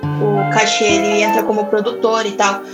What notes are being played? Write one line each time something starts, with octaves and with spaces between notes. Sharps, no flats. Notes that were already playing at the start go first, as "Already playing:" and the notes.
D3
F5
E4
A5